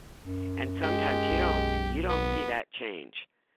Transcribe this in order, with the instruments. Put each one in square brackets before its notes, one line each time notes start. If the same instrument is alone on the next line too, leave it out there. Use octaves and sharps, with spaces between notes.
[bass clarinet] F#2
[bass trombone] G#3 [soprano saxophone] G4
[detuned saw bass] B1
[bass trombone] G#1 [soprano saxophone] B3